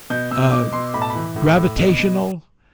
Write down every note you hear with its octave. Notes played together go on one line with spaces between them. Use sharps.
B2 G6
B2 E6
B2 D6
B2 C6
A2 B5
A5
B5
E3
A2
A2
B2
B2